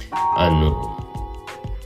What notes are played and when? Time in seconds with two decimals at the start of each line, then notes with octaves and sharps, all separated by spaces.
0.12 F#4 G5 A#5 C#6
0.32 G#4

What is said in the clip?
あの